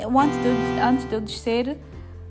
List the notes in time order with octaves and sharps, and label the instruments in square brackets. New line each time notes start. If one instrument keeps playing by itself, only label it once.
[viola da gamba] C3 F3 G4 [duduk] B3